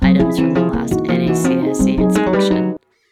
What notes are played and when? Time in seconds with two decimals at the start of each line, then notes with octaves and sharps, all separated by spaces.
0.02 F#3 C4
0.19 F3 E4 G#4
0.38 E3 C4
0.55 F3 E4 G#4
0.73 E3 A#3
0.91 E3 D#4 F#4
1.08 F3 A#3
1.26 E3 D#4 F#4
1.44 F3 C4
1.62 D#4 G#4
1.79 G3 C4
1.97 F#3 D#4 G#4
2.15 G#3 D#4
2.26 F#3
2.33 G3 G4 B4
2.50 F#3 D#4